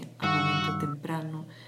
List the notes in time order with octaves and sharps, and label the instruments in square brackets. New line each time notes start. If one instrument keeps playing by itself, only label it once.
[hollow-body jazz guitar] G2 D#3 [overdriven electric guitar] F#4 [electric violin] F#5 C#6 [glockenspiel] E6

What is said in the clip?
a momento temprano.